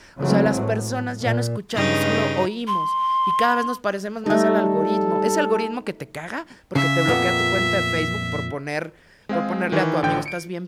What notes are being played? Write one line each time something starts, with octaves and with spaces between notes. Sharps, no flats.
C#3 E3 F#3 G#3 A3 C4
A2
A#2
G2 C#3 D#4
C6
G3 A3 D#4 A4
C#3 E5
F2 A#2 B3
G#3 C4 G#4 F5
D#3 E3
A1 D3 G5 G6
C#7 D7